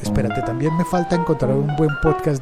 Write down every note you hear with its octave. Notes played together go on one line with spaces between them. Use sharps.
G#2
F5
E4
B5
G5
A#4
G#3
F#5
F6
F#4